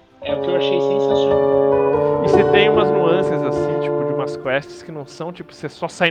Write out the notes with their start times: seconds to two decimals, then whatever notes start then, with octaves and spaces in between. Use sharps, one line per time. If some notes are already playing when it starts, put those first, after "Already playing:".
0.22 C#5
0.29 C#3 D5
1.11 D5
1.31 D5
1.52 C#5
1.72 B4
1.92 D3 A#4
2.13 A4
2.25 G4
2.33 F#4
2.53 F#4
2.74 F4
3.56 F4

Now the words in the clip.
é o que eu achei sensacional. E você Uhum. tem umas nuances assim, tipo, de umas quests que não são, tipo, você só sair